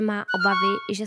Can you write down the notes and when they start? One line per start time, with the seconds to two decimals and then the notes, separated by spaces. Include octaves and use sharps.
0.28 F#6
0.39 F6
0.50 C#6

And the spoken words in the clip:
má obavy, že